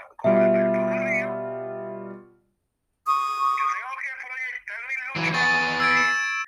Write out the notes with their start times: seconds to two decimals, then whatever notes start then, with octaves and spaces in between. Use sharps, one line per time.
0.24 B2 G3 F4 E5
3.06 C#6 D#6
5.16 E3 F#3
5.34 B3 G#4 C#6 A6
5.80 E6 G#6 D7
5.97 E7